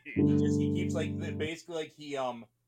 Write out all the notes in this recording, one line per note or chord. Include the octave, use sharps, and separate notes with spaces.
G2 D3 A3